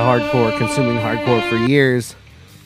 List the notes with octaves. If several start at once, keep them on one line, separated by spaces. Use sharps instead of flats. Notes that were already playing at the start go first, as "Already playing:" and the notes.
Already playing: D4
F4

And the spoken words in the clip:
hardcore, consuming hardcore for years,